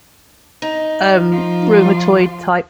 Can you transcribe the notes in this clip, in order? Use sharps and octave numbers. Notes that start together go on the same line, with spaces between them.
D#4
F3 F4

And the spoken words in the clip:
um, rheumatoid type